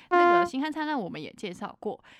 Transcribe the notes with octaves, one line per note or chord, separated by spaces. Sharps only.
F4